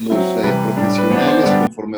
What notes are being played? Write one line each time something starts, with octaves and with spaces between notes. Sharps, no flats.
F#3 C4 E4
C3 E3 G3 B4
A2 G3 D4
B4
E3 B3 D4 C5
C5
D3 G3 B3 D4 D5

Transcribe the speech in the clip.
los, eh, profesionales, conforme